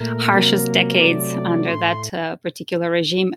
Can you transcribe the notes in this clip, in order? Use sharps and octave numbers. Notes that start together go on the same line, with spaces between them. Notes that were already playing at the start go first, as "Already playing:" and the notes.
Already playing: A#2 A3 A#4
C3 F#3 A#3 A#4
C3 F#3 A3 D5
A2 A3 C6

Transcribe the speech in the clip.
harshest decades under that uh, particular regime.